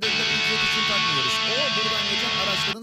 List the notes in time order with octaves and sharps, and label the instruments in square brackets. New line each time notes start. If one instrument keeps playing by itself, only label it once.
[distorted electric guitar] A3 F#4